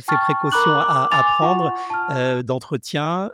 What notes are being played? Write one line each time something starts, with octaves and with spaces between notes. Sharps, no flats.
G5 A5 C#6 F6 A6
A#4 A#5 B5 D6 F#6 F#7
D6
G#5 C6 D6 A6 F7
F4 F#5 C#6
A5 F6